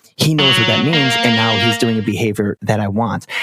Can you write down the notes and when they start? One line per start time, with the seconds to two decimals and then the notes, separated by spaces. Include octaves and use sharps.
0.39 F#3
0.93 A#3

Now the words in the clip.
he knows what that means. And now he's doing a behavior that I want.